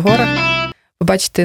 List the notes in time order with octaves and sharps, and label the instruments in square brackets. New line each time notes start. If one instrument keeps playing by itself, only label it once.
[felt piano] C2 C3 F3 A#3 F4 [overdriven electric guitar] D4
[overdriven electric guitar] E4